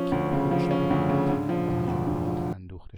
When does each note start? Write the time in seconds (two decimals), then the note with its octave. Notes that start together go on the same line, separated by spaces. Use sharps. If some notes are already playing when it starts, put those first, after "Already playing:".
Already playing: F3 C#4
0.12 D2
0.33 C#3
0.51 F3
0.71 C#4
0.90 D2
1.09 C#3
1.29 D3
1.49 F3
1.68 E1
1.88 D2
2.07 D3
2.27 F3